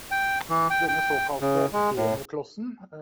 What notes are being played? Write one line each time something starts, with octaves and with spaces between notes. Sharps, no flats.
G5
E3
G5
G5
C#3
G#3
A2